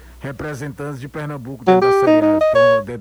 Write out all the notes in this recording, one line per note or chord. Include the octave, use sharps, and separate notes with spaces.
F#3
G4
D#4
D#4
D#5
C#5